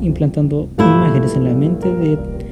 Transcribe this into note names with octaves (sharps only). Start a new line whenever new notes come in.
A3 E4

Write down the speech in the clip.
implantando imágenes en la mente de